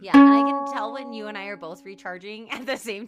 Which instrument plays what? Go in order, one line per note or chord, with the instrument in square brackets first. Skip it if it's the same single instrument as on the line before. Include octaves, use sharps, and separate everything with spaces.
[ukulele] C#4 C#5